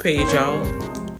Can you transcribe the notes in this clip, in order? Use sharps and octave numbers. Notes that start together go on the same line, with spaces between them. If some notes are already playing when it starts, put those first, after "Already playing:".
D#3 A#3 C4
C#4
C4
C#3 G3 A#3
C3 F3 G#3